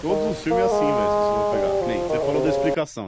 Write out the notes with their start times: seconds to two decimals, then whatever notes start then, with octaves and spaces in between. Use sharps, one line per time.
0.09 D#3
0.50 A#3
0.71 G#3
1.54 G3
1.81 F3
2.09 D#3
2.22 C#3
2.34 C3
2.47 C#3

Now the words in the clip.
Todos os filmes é assim, velho, se você for pegar. Que nem, você falou da explicação.